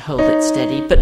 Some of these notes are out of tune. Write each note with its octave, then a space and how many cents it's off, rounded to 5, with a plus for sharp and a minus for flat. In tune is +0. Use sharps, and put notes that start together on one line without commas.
D#4 +0 C#5 +0